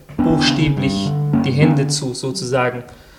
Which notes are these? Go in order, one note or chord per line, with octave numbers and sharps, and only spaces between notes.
E2 B3 D4
C#3
G2
D3
G2 A#3 C#4
D3 B3 D4